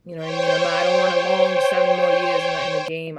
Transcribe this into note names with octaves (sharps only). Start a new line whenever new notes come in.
C5 C#5 G5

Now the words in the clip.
You know what I mean? I'm not. I don't want a long seven more years in the in the game.